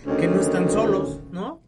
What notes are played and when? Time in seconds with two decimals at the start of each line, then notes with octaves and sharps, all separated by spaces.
0.07 D2 D#3 C#4